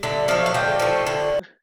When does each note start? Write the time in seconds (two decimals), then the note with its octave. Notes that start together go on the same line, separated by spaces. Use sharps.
0.03 D3 E5
0.28 F3 A3 F5
0.46 F5
0.54 D3 G5
0.80 F3 A3
1.07 D3